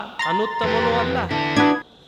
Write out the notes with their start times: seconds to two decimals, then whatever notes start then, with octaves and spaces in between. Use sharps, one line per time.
0.19 A#5 C6 A6
0.63 F2 E3 G4 B4
1.31 D3 B3 E4 A5
1.56 D4 F#4 B4 D#6 G#6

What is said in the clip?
ಅನುತ್ತಮನೂ ಅಲ್ಲ.